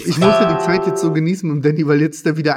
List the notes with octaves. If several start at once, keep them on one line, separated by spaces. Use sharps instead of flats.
F3 F#3 G4 E5